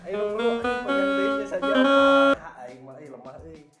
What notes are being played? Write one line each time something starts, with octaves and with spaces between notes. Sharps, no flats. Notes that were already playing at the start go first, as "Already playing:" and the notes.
G#3
A#3
B3
C#4
C#4
C4
C#4